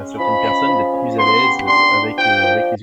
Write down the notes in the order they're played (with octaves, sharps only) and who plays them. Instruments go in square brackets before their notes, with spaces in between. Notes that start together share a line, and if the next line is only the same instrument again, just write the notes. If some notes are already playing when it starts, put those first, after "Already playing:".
Already playing: [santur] G#3 C#4
[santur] F3 [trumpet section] B5
[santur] C#4
F3
C#4
[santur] B3 [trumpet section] C6
[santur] G4
[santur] D4 [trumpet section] C6
[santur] D4
[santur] F3 [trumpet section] G5
[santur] F3